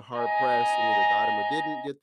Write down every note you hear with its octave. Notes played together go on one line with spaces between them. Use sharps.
D#5 G#5 A#5